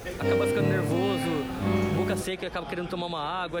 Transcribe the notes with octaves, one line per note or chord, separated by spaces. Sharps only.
G2 C4 A#4
A2 D3
C4
G2 F#3 G#3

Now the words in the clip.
acaba ficando nervoso, boca seca, acaba querendo tomar uma água.